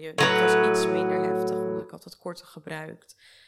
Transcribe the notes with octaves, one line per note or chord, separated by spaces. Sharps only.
A2 F#3 B4